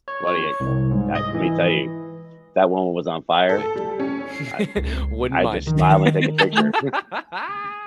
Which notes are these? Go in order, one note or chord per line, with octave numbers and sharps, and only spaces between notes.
C#5
C#5
C2
G#2
D#5
E3
A4
G3
C#4
C7
C#2
D#3
A3